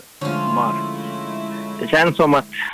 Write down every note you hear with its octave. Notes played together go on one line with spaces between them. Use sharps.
D3 F3 G#3 A3 C#4 E4 F4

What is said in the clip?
mark. Det känns som att